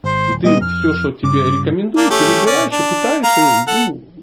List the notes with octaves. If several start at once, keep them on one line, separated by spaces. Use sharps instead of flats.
G#1 C5
D1
A#2 G3 B3 D#5
F2 F6
G2 C#3 D6
A#3 D4
A3 C#4 G4
C#4 D5
D4
F5 A#5
A4 F#5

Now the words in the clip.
И ты все, что тебе рекомендуют, ты выбираешь и пытаешься ну,